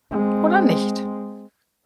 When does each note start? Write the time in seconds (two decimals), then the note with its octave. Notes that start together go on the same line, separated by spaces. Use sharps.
0.11 G#3 C4